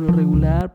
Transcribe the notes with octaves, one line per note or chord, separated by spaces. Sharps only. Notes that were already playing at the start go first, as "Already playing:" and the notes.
F3
C#2 C#3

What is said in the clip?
lo regular